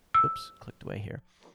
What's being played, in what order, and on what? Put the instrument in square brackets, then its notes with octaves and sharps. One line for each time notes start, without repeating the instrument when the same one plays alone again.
[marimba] E6